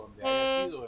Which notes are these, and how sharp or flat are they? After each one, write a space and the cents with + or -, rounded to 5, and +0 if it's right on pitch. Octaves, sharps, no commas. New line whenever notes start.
C4 +30